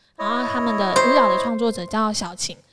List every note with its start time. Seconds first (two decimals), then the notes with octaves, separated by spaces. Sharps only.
0.19 E4 C#5 D#5
0.96 C5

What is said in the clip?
然后他们的日窑的创作者叫小晴，